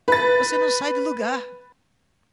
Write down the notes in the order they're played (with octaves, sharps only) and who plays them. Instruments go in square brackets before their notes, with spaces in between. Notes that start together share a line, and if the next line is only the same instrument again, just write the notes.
[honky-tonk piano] B4 A6